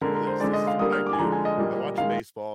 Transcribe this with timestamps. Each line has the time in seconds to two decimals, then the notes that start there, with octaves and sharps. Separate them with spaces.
0.01 D3 G#3 A#4
0.15 A#4
0.27 C5
0.40 D3 G#3 D5
0.53 D#5
0.67 F5
0.79 D3 G3 A#3 D#6
0.92 F6
1.06 D6
1.13 G#5
1.19 D3 F3 G#3 A#5
1.32 G#5
1.45 D#5
1.57 A#2 G3 A#3
1.98 D#3 G#3 F5